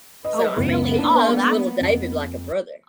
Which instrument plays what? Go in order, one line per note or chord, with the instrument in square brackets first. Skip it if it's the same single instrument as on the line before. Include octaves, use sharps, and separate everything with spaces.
[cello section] B4 [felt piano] D#5
[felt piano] F#1 C#2 [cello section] A#3 B3
[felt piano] D4
F2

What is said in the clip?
Oh, So I mean really? he Oh, loves little David like a brother.